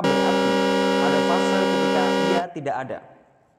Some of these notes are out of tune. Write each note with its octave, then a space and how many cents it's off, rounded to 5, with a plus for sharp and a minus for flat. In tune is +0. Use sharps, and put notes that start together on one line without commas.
G3 -10 C#4 -30 A#4 +40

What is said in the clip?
berarti ada fase ketika ia tidak ada.